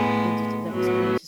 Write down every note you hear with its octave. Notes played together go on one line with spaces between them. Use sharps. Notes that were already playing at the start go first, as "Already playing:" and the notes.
Already playing: A2 G#3 B3
A2 F#3 B3